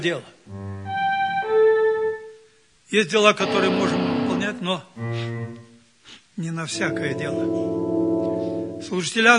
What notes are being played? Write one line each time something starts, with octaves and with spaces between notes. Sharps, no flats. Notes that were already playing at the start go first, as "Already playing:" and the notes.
G2
G5
A4
B3 C#4 A4 C5 D#5 G#5
A#2
F#2 A2 F3 D4 E4